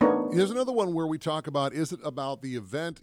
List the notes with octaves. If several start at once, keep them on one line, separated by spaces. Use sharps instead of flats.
A3 B3 D4 D#4 A#4 C#5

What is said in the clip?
There's another one where we talk about is it about the event?